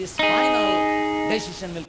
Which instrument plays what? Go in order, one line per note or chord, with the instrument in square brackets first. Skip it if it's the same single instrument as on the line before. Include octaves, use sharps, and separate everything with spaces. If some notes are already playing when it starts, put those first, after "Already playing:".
[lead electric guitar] D#4 G#4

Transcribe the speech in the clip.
is final decision will